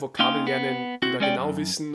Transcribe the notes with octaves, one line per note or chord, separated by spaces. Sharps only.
A#3 C#4 D#4 F5 G5 C6
B3
C4 E4 F#4
G#3 C#4 D5 G5
F#2